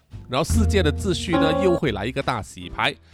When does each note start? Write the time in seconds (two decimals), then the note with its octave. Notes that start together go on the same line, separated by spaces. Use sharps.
0.50 E2 A#3
1.33 C4 C#4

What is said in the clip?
然后世界的秩序呢又会来一个大洗牌。